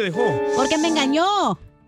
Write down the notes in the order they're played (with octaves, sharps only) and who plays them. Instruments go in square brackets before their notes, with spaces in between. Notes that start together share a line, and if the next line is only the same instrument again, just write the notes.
[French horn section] C#4 D4 G#4 [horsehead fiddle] A5
[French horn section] F3 G#3 A#3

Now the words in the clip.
dejó? Porque me engañó.